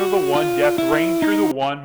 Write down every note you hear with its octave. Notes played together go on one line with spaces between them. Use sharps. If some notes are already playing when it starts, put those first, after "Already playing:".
Already playing: F#4
F4
E4
D#4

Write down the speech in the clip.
of the one death reigned through the one,